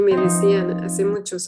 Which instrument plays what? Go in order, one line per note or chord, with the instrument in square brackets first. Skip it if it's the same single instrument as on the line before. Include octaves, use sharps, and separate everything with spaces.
[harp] C4
D#4
F3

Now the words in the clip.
me decían hace muchos